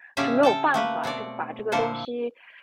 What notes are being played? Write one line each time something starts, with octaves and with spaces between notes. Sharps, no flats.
A#2 D3 C#4 G4 G#4 E5
A4 G5 A5
A3 A#3 B4
B2 C4 C#5 D5
A#2 D3 A#3 E4 A4 C5